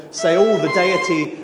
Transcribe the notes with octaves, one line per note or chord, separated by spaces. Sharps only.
E5
C6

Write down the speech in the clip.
say, oh, the deity